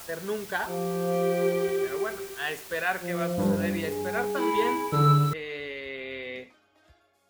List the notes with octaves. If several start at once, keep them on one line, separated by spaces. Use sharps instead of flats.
F3 G4
F3
G2
G#4
E4
D3 E6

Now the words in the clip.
ser nunca. Pero bueno, a esperar qué va a suceder y a esperar también eh,